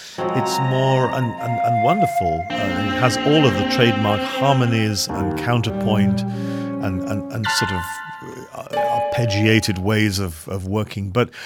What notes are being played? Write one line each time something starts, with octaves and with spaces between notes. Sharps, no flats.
F3 F#3 G#3 C4 A#5
F5
A#1 C4
D#2
A#2 G3
F3 C#4
A5 C6 F6 F#6 A6 B6
D5 G#5